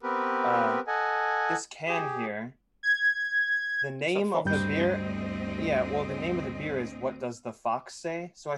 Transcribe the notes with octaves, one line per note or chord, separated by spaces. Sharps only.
B3 C4 G4 A#4 B4
A4 D#5 F#5 G#5
G4 G#4
G#6
D2 G2 G3 C4 D#5 G6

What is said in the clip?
Uh, this can here. The name of the Fox, beer. Yeah, well, the name of the beer is "What Does the Fox Say?" So I